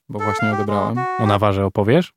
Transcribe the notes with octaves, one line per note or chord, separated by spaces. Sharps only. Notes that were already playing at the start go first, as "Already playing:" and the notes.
A4
F5
G4
G#3
F#4
G4